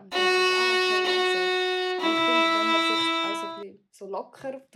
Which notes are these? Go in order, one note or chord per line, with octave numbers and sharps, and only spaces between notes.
F#4
F#4
E4